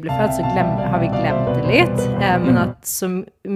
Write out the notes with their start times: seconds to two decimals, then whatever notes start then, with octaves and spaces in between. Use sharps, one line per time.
0.09 C2 F5 A5
0.26 C2 E5 G5
0.43 B2 F5 A5
0.60 G3 E5 G5
0.78 C2 D5 F5
0.95 B2 E5 G5
1.12 B2 D5 F5
1.29 C2 C5 E5
1.47 B2 B4 D5
1.64 E2 C5
1.81 G3 B4
1.98 B2 B4
2.16 E2 C5
2.32 G3
2.50 B2